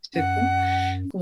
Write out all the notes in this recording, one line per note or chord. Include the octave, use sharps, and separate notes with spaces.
F#2 F#5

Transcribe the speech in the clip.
ce, cum, cum